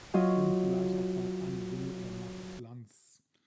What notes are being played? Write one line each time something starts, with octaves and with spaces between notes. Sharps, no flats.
F#3 F4 D#5